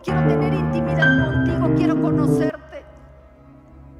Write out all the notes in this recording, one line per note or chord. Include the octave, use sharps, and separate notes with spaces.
D#2
D3
D#2
D#2
D#2
D#2
C3 G6
C2
C2
C2
D#3
D#3
D#3
C2
D3